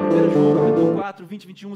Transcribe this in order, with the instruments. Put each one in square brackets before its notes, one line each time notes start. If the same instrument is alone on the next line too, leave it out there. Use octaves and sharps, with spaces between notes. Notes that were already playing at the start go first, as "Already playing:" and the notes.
Already playing: [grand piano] G2 F3 A3 D4
[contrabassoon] E3
D3
E3
[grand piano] A#1 A#2 A3 D4 F4 [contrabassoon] D3
[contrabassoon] E3